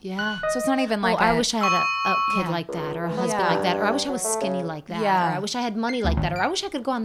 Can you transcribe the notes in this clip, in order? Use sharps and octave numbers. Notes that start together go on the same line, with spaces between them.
F#6
D#5
C#6 E6
C#2
E3
B3
G3
G2
F#3
A3
C#3
C7
D2
G#1
D7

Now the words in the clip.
yeah. So it's not even like. Oh, like. I a- wish I had a, a kid Yeah. like that, or a husband Yeah. like that, or I wish I was skinny like that, Yeah. or I wish I had money like that, or I wish I could go on